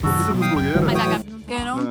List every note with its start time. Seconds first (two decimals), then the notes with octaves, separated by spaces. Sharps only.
0.04 F#2 D#3 F#4 A4
0.30 B2 F#3
0.41 F5 G5 D#6
0.56 F#2 G5
0.75 F#1 D3 E3 F#3 G#3
0.95 A2 C#5 G5 D#6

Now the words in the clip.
Corrida das blogueiras? Mas a Gabi não Eu não, Não.